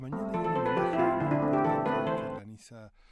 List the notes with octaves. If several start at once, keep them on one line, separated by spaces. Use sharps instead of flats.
A3 C4
F3 A4
A4
C4 C5
B4
F3 G4
E4
C4 F4
D3 E4
D4
A3 C4
G4
E3 A4
A3 C4 B4
E3 C5